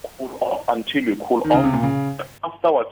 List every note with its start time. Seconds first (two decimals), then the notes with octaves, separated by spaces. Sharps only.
1.44 D#3
1.54 C#3
1.64 C3
1.73 A#2
1.83 C#3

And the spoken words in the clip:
cool off until you cool off. Afterwards,